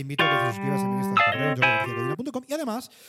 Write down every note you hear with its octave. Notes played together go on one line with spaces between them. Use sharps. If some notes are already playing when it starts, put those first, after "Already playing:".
F4 G4 D5 F5 C#6
G3
D5 F5 A5 D#6 E6
C4 A4 C#5 D#5
E4 C5 G#5
F4 G4